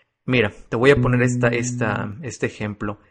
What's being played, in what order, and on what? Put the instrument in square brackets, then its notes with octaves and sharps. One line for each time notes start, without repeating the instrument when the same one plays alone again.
[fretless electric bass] B2